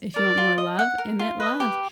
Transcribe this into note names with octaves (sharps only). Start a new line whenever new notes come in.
A#4 D5
F4
D#5
F#5
A#4
F4
B4 D#5
G4